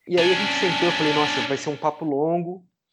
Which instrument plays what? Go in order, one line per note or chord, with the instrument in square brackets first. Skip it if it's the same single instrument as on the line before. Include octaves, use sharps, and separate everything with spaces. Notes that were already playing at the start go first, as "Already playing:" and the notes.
[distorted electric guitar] C#4 D4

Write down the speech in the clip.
E aí a gente sentou, eu falei, nossa, vai ser um papo longo.